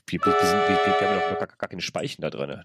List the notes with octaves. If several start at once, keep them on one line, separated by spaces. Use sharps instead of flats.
G#4 D5 E5 F#5 E6